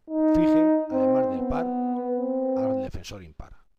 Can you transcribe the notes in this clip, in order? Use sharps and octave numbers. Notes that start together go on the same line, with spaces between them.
D#4
C4
B3
C4